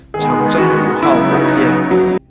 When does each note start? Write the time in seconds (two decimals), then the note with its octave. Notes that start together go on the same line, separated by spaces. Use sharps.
0.14 D#3 G#3 B3 G#4
0.58 F#4
1.02 C#3 F#3 B3 D#4 E4
1.91 F#3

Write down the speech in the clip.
长征五号火箭，